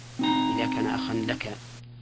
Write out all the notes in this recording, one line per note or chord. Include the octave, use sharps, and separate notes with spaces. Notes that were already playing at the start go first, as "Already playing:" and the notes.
C4 D#4 A#5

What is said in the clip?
إذا كان أخا لك